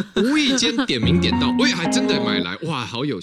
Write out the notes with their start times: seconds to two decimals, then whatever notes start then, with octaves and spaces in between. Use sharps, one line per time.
1.03 F2 F3 C#4
1.32 B3 A#5
1.85 G#3 A#3 C4 G#4 D#5 G#5